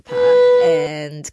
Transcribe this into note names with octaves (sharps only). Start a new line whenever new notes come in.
B4